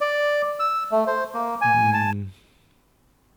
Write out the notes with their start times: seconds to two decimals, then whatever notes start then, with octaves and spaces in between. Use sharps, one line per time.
0.01 D5
0.60 E6
0.92 A3
1.07 C5
1.34 A#3
1.61 G#5
1.94 A5